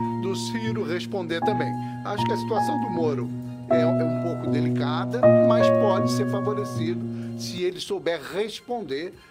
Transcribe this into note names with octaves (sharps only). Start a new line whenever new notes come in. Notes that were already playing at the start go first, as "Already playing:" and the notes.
Already playing: A#2 A#5
A#2
B2 G#5
A#2 A#5
G#5
B2
B2 E5
B2
A#2 D#5
C#5
B2
A#2